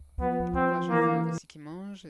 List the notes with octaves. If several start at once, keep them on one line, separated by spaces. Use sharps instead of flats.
F3 B3
C4
E3 A#3